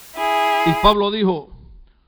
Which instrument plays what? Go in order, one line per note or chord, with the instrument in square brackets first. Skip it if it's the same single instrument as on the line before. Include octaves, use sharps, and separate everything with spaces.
[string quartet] E4 G#4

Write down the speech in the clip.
Y Pablo dijo,